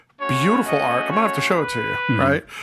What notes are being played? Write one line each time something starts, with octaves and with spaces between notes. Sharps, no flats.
A3 C#4 F#4 C#5
D#5
C#5
B4